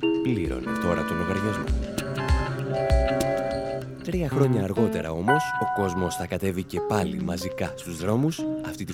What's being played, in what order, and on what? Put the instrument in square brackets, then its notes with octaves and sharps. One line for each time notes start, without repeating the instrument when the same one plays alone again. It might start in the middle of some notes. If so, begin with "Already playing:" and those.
[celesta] E4 G#4 F7
[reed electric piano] A3 [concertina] B4 D5
[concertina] G#5 A5 C6
[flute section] C#5 E5 G5
[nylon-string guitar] C3
A3
[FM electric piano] F#5 B5 F#6
G#4
F#3
C5
D#4